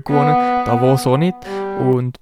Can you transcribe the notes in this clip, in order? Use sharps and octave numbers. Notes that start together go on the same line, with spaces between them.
B3
G3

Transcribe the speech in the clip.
gewonnen, da wo so nicht und